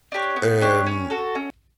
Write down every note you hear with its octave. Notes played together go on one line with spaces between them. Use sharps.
D4 G4 C#5
B3
D4 G4 C#5
C#4
F#4 A4
C#4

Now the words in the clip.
Øh,